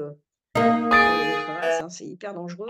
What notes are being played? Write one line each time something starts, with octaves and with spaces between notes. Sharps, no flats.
A#3 D#4
G#4 D#6 A6 D7
E3